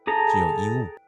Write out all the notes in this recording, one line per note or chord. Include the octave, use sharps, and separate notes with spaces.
G#4 A4 A#5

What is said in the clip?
只有衣物。